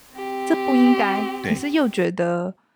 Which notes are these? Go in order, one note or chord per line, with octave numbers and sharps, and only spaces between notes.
C4 G4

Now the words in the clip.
这不应该，可是又觉得。